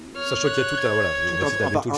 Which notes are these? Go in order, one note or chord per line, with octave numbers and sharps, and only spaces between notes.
C#5 F6
F#6
G#6
G#6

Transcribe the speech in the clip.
Sachant qu'il y a tout un voilà, Tout on va un- un tout le un-